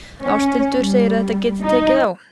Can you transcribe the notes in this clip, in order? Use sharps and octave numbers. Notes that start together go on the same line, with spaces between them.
C#4
G3
D#4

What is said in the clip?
Ástildur segir að þetta geti tekið á.